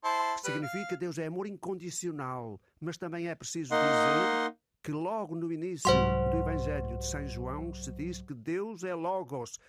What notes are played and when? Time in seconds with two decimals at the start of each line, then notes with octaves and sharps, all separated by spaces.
0.04 E4 C5 A5
0.44 G3 B4
0.63 F5
3.71 A#3 D#4 D#5 F#5 C6
5.85 C2 G#2 F#3 C5 F#5 C6